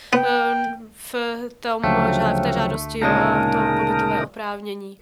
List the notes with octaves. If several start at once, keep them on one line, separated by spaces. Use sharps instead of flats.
B3 G5
D2 C#3 F3 F#3 A3 G5
A#2 C#3 G#3 D#4 A#4 A5